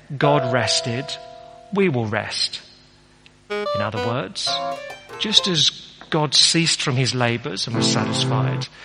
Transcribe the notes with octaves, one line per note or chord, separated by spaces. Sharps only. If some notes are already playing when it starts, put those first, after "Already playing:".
B4 E5 F5
G#3
D5
B3
E3 C4 C#5 F5
C#5 D5
G5
A#2 A4
F4 C5
A2 C3 E3 A3